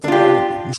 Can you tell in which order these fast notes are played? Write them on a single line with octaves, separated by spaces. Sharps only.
D4 F4 G4